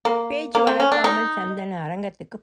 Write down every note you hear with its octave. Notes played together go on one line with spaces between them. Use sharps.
A#3
A#3
C4
C#4
D4
D#4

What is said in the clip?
பேச்சு வளர்க்காமல் சந்தன அரங்கத்துக்கு